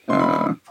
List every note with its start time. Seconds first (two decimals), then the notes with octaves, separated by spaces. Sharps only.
0.10 C6
0.20 B5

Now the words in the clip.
Eh,